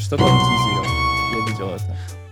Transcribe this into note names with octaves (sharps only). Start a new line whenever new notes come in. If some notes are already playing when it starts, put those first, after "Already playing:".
C2 B2 F#3 C6
C#6